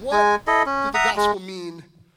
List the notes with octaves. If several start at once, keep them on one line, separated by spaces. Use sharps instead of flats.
G#3 G#5
E4 A4 D#5
C#4
E5 F#5 A#5 D#6
G#3